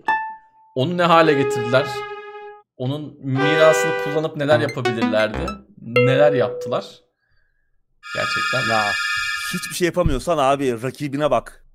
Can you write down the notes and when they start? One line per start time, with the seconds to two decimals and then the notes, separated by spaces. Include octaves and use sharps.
0.08 A5
1.22 G#4
3.36 G4 B4
4.51 A#2
4.69 C7
4.85 F#4
5.02 B3
5.20 C7
5.34 C2
5.48 E6
5.96 B4
8.02 D#6 F6 G#6 A6 D7 D#7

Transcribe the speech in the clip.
Onu ne hale getirdiler? Onun mirasını kullanıp neler yapabilirlerdi? Neler yaptılar? Gerçekten. Ya hiçbir şey yapamıyorsan abi rakibine bak.